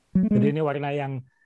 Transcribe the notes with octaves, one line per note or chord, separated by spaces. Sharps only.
F#3
A3
G#3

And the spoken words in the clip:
Jadi ini warna yang